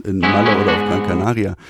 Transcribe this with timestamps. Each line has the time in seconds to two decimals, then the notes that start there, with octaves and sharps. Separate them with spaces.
0.23 G#2 G#3 B3 C#4 E4
0.46 C#4 E4
0.68 D4 F#4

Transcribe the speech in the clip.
in Malle oder auf Gran Canaria?